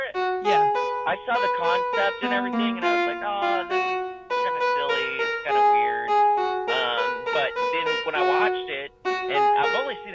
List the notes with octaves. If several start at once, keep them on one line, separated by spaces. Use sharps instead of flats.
F#4
G#4
B4
B4
B4
A#4
B3
A#3
F4
F4
F#4
B4
B4
A#4
A#4
G#4
G#4
F#4
A#4
B4
A#4
B4
A#4
F#4
F#4
G#4
A#4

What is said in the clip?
it. Yeah. I saw the concept and everything, and I was like, oh, this is kind of silly. It's kind of weird. Um, but then when I watched it, and I've only seen